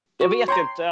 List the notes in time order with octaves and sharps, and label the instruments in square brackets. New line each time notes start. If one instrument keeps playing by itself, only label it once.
[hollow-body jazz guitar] F#4
[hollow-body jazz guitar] C#5 G5 A#5 [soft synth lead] C6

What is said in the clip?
Jag vet inte.